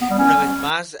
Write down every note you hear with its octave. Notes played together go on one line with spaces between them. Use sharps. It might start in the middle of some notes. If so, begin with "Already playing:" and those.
B3
G3
C#4